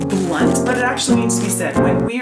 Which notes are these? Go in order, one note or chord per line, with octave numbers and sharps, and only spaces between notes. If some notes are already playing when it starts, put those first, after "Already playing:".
Already playing: F2 C#3 F3 A#3 C#4
F2 C3 F3 A#3 C#4
A#2 F#3 A#3
C2 A#2 A3 C#4 C5